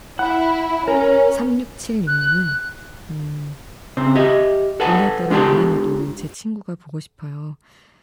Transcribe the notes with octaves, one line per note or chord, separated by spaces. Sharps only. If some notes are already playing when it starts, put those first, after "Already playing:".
E4 F#5
C#4 A#4
F#6
C#3 C4 C5
G4 D#5 E5
A4 B4 F#5 G#5 A5
G#3 D4 F4 G4 G5 A5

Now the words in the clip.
3676님은, 음, 오늘따라 유난히도 제 친구가 보고 싶어요.